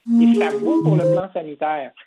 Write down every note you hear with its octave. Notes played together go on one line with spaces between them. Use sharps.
A#3
G#4
G#4
E4
D#3
C5